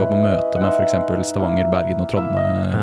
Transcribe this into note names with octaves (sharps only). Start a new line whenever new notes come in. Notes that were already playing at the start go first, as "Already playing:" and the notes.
Already playing: G#3 C#4 E4 G#4 B4
D#5
F#5
G#3 D#4 E5
A#3 E4
A#3 E4 E5
D#5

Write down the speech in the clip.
var på møte med f.eks. Stavanger, Bergen og Trondheim, Ja.